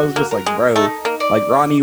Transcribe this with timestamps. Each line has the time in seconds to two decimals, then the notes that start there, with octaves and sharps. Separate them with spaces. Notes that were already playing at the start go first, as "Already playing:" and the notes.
Already playing: F#4
0.16 A#3
0.31 A#4
0.46 G#3
0.76 A3 D#4
1.05 A#3
1.20 D5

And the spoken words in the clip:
was just like, bro, like Ronnie